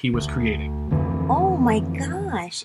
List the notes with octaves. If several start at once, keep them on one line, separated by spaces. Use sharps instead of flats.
D2
F2 D3 E3